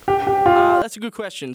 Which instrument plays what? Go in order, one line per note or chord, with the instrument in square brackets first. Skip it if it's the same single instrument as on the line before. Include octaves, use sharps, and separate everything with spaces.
[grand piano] G4
G4
F4